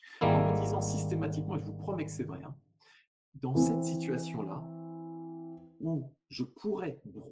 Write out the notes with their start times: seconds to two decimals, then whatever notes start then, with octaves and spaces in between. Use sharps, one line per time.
0.21 G#1 G3 G#3 A#3 E4
3.55 E3 C4